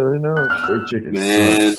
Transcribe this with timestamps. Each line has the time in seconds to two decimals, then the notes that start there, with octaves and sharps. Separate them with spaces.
0.37 F#6
0.50 F6
0.64 E6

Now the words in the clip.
Who knows? Their chicken Man, sucks.